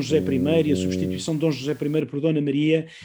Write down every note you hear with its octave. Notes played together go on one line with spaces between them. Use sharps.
F#2
F#2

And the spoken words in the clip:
José I e a substituição de Dom José I por Dona Maria,